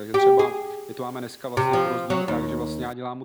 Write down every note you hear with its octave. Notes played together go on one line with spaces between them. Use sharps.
G4
G#4
C3
F3
F#3
D#2